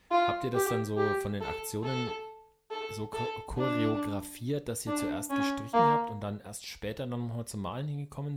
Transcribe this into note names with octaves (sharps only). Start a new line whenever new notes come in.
F4
G4
G4
A4
A4
A4
A4
D4
D4
C#4
A#3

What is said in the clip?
Habt ihr das dann so von den Aktionen so choreografiert, dass ihr zuerst gestrichen habt und dann erst später nochmal zum Malen hingekommen